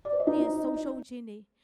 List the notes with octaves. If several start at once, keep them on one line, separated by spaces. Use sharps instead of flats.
D5
C5
D#5
D#4